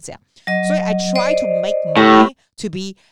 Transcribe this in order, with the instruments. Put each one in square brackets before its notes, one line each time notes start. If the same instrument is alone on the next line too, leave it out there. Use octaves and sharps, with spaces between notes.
[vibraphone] F#3 D#5
C5 D5 D#5
[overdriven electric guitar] A2 [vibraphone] G4